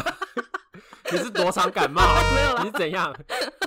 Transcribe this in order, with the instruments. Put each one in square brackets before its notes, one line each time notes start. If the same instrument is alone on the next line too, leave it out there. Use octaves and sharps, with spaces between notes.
[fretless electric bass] F#1 [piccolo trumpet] A#4 [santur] B4 D#5